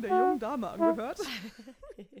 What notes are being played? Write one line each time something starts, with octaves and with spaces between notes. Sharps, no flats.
F#4
E4